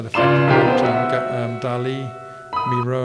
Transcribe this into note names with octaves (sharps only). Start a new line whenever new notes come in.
C#2 F4 D5 C6 E7
B1 D#3 F4 G4 A#4
B3 C5
F#4 E5
B5 D#6